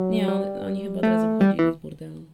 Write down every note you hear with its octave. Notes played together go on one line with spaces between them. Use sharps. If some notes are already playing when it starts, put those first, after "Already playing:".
Already playing: F#3
G3
A3
G3
E3